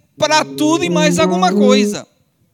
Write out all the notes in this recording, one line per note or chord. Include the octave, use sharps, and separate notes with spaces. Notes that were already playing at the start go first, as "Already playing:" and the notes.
C#3
C#3
F3
F#3
G#3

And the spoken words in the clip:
para tudo e mais alguma coisa.